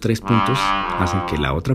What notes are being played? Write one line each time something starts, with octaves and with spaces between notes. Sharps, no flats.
G2
G2
F2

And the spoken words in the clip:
tres puntos hacen que la otra